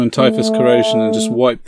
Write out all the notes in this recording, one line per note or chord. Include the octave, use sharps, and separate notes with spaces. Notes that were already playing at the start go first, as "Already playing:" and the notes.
A3